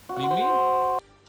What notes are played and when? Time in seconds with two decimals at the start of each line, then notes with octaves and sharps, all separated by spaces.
0.09 F#4
0.16 F#5
0.23 C6
0.31 C5